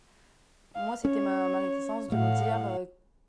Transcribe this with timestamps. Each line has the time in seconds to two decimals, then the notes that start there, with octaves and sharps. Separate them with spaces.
0.75 F5
1.05 C#4 C#5
2.12 A2 A3 F5 F#5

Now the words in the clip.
moi, c'était ma, ma, réticence de me dire...